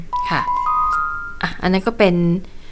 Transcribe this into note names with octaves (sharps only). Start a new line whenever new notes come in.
B5
C6
B5
C6
D#6
F6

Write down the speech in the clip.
ค่ะอะอันนั้นก็เป็น